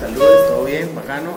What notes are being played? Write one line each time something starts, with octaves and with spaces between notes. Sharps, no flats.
C#5